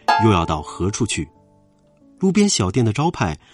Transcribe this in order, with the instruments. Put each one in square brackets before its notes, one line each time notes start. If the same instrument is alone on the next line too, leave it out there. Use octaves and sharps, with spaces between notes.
[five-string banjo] A4 F5 G#5 A5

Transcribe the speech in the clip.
又要到何处去。路边小店的招牌